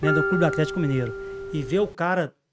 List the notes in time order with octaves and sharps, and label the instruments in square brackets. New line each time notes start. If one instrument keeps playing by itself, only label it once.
[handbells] G4 F6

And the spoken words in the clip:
né, do Clube Atlético Mineiro, e ver o cara